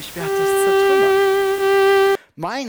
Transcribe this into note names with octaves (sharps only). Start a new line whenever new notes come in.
G4
G4